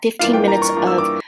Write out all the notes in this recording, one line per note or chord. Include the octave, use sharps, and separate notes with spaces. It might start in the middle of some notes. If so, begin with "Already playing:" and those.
G2 E3 A#3 D4 F4 F5
G5
A#5
C#6
G2 E3 A#3 D4 F4
E6
D6